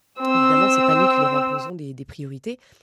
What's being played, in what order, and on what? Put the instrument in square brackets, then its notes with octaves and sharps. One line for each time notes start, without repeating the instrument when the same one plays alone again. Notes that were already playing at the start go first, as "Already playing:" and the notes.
[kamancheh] C4 E6